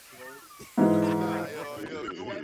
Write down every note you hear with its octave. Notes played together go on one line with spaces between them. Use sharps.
G#2 E3 G#3